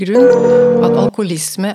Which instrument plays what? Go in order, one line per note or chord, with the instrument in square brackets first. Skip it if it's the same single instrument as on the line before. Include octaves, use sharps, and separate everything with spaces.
[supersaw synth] D3 F#3 A#3 [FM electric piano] B4
[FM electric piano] A#4
A#4